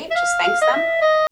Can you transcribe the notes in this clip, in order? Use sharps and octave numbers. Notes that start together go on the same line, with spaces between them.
E5
F5
F5
D#5
E5
D#5